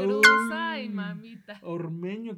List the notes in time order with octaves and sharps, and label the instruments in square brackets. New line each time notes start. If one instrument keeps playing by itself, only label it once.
[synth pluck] C6 F6 F#6 C7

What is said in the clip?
Cruz, un ay, mamita. Ormeño